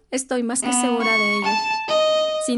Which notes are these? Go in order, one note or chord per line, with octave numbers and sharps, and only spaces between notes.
B3
C#6
A5
D#5